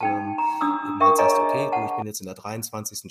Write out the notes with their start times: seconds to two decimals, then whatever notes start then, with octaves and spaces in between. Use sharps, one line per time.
0.01 D#4 G5 A5
0.38 A#5
0.61 D4 D#6 E6
1.00 A#4 E5 G5 C#6
1.18 G#4 C#5 D#5 G#5 A#5
1.72 F#5 A5